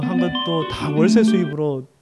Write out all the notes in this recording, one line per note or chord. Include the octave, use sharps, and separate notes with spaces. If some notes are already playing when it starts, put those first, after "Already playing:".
B3
D5
C6
F#4
D4
A3
G4